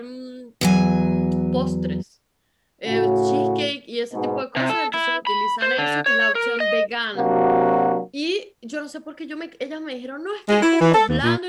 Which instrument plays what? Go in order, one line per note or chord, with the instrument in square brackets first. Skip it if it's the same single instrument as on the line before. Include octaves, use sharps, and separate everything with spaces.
[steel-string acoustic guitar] E2 F#3 G#5
[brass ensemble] A2 C#3 F#4
G#2 B2
[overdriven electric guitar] C3
A4
E4
B5
C5
D3
C#5
A#4
D#5
[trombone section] C3 F#3 A#3 D4 F#4
[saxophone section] G#3
E4
E3
A4
D#2
A#2